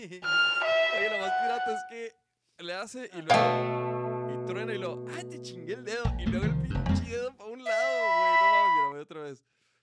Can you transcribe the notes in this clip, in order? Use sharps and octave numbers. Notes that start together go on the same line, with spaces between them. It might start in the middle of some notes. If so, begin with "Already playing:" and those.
F6
E5
F#5
B2 A3 C#5 F5 G5
A#1
D2 A3 A#3
C2 D#3 F3
F1 G2
F2 G3 A#3 C4
E5
B5